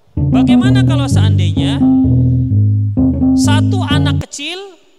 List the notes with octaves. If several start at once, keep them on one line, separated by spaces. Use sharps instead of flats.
E2 C#3 D4
C4
B3
E2 B2 C4
C#4
G2 D3
F2 C#3 C#4
C4
E2 B2
G#2
E2 C3 C4
C#4
C4
G#2
F#2 D3 C#4